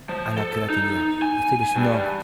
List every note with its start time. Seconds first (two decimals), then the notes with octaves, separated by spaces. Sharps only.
0.09 F3
0.37 A4
0.70 D#4
1.22 G#5
1.76 G2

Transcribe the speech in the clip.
a la creatividad. Estoy leyendo